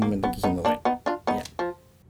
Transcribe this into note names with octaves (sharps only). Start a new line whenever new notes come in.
A#3
B3
B3 D#4
A#3 D4
B3 D#4
D4 F4
B3 D#4
F3